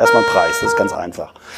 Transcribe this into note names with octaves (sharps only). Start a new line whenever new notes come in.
A#4